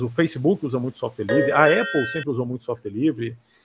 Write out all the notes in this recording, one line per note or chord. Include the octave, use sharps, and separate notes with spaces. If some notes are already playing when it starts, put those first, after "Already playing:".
G#4 B4 C#5 A#6
F6 G6 E7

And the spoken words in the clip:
O Facebook usa muito software livre. A Apple sempre usou muito software livre.